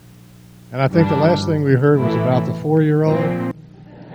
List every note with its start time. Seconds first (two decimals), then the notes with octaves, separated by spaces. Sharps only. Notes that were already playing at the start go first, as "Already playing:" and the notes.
0.90 G2 E3 G3 D4
1.98 A2 E3 A3 E4
3.05 A#2 F3 C4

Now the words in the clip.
And I think the last thing we heard was about the four-year-old.